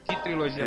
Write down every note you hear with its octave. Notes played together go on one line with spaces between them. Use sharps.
D#4